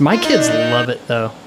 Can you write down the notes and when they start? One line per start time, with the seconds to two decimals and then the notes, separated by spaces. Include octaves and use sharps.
0.12 F4
0.25 D#4
0.36 D4
0.49 D#3 D#4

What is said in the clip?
My kids love it though.